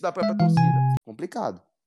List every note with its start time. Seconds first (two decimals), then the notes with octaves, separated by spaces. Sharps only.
0.22 G#3 E5
0.40 E3 F5
0.57 C3 G#5
0.74 C3